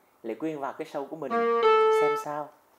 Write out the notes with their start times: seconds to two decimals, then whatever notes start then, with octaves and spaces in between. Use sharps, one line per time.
1.30 A#3
1.63 A4